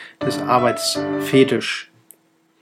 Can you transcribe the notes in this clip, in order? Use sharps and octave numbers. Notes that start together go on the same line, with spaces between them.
G2 D3 G3 D4 D5
E5
G2 D3 G3 D4 D5
D5
D5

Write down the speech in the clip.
des Arbeitsfetisch.